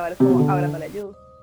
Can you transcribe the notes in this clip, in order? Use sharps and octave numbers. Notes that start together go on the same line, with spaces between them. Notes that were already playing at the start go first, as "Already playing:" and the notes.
C3
B2
D3